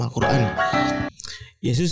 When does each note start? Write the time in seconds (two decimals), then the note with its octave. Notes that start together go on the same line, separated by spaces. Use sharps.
0.21 A1 D2 F#3 G#5 G#6
0.57 E5 F#5 C#6 F6 G#6 A#6
0.73 C2 D4 G5 E6 B6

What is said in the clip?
Al-Qur'an. Yesus